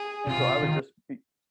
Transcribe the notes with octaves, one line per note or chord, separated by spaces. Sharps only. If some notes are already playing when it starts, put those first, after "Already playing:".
Already playing: G#4
C3 F4
D#3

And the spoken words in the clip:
and so I would just be,